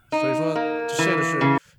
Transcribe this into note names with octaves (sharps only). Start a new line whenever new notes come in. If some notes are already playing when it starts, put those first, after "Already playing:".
D#4
A#3
E3
C#3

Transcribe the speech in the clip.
所以说，这 Shade 是